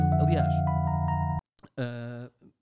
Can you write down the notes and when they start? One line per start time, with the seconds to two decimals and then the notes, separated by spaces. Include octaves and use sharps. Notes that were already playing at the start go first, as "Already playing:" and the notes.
Already playing: F2 D3 F3 F#5
0.12 E5
0.39 F5
0.67 B5
0.87 A#5
1.08 A#5